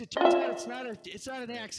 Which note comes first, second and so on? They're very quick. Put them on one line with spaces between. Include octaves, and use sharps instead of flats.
D#5 F4 E5